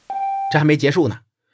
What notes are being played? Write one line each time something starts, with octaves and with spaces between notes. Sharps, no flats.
G5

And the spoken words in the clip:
这还没结束呢。